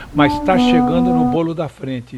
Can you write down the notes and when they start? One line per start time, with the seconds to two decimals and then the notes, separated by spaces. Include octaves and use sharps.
0.14 D4
0.52 B3
0.92 B3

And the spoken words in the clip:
Mas está chegando no bolo da frente.